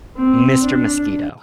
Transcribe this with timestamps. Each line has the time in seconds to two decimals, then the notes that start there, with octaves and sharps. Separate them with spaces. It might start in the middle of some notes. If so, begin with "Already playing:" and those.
0.17 C4
0.61 D4